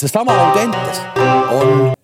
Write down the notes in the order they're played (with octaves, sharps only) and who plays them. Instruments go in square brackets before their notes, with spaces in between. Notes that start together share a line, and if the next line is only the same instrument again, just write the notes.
[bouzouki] C4 D#4 G4
F#3
C4 D#4 G4
C3